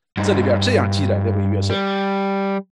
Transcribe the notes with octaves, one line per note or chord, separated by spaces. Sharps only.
G2 D#4
G3